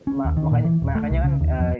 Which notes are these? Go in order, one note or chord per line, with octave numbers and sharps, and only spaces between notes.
C#4
D#2
D#3
A#2
E3
D#1
A3
C2
C#3
D#2
F2